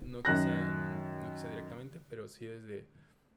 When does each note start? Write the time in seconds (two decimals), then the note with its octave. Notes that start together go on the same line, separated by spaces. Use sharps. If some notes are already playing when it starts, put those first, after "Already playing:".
0.25 F#2 D#3 F#6 A#6